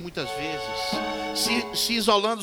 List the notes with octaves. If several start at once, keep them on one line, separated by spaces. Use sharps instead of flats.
A4 C#5 F#5
G#3 A3 D#4
A3 G#4 B5